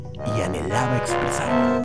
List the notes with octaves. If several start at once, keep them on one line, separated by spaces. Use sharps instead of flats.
D2 D#5
G#3 B4 D5
C#2 F4
B3 A#4 C5 E5 A5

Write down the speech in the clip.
y anhelaba expresarlo.